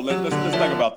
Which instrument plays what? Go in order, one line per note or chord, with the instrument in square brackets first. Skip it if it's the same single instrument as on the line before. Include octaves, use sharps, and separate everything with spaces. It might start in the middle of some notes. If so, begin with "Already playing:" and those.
[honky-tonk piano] F#3 [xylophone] G4
[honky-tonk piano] D3
[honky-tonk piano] F3 [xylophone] A#4 C#5 E5 A5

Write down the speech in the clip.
Let, let's let's think about